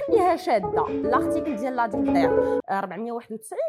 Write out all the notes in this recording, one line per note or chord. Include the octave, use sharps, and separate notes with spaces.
E4
F#4
G#4
A4
C#4
D4
E4
D4
C#4
C#4
B4
A4
B4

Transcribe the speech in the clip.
مخليها شاده ال article ديال l'adultère 491